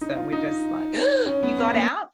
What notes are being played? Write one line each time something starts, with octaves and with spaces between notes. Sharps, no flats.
D#4
F4
D#4
C#4
B3
B3
A#3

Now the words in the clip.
So we're just like, you got out.